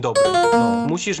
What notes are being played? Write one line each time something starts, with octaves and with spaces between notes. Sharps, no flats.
C#5
F#4
F4
A#4
A#3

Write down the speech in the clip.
dobry. No. Musisz